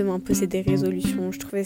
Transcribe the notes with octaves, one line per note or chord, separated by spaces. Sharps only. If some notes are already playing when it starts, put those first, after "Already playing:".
Already playing: C4
G3 A#3 C#4
C#3 C#4
G3 C4